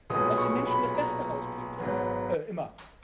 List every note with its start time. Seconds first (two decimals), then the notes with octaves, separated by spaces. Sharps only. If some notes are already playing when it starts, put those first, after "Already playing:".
0.10 B1 A#2 G#3 B3 D#6
0.38 C#6
0.67 B5
0.95 A#5
1.78 G#1 G#2 F#3 B3